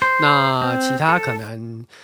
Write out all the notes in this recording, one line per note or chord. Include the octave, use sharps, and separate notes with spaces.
C5
C4
A4